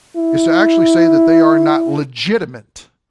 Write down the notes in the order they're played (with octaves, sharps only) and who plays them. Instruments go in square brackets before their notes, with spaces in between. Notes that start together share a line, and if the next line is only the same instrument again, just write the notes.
[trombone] E4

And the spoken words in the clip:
is to actually say that they are not legitimate